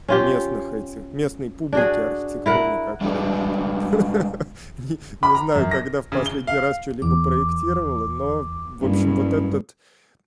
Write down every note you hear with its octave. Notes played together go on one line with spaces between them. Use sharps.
C#4 F4 G4
D4 F#4 G#4
E4 A#4 F#5
G3 G#3 D4 F#4 B4 D5
B5
A#5
F#2
A#6
C#3
G7
F5
E2 D6
F#1 G2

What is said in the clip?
местных этих, местной публики архитектурной, которая уже там, не, знаю, когда в последний раз что-либо проектировала, но, в общем, вот этот